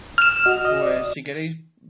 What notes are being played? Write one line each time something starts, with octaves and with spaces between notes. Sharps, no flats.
F6 E7
F#4 D#5
D#5
D5